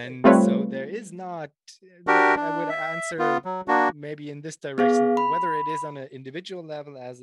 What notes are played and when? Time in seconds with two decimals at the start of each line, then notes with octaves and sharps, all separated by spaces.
0.24 G3 A3 C4 F4 B4 C#5
2.07 D4 F#4 G4 A#4
2.36 D4
2.69 E5
3.19 B3 F4
3.45 F#3
3.68 A#3 D4 F#4
4.78 B3 G#4 F5
5.17 B5